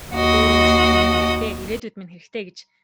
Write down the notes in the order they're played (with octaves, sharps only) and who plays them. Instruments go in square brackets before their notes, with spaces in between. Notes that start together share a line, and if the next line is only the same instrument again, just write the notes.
[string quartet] D#2 F#4 D#5